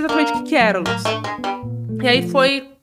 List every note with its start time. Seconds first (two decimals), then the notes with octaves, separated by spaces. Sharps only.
0.09 A#3 D4
0.34 B3
0.60 F#3
0.86 A2 A#3
1.05 A3
1.11 D4
1.24 G#3
1.38 B3
1.44 G3
1.63 A#2
1.89 A3
2.14 F3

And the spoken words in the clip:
exatamente o que, que era a luz. E aí foi